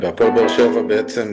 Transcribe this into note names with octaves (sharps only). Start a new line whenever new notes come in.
B3 F#4 F#5 A5
E4 C#5 D#5 G5 B5
B3 G#4 C#5 A#5
C4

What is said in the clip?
בהפועל באר שבע בעצם